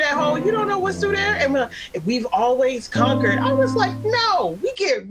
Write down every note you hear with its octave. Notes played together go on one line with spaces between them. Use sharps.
D3 E3 B3 C4
F2 E3
A2 B3 C4 D4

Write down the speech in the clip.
that hole, you don't know what's through there. And we're like, we've always conquered. I was like, no, we get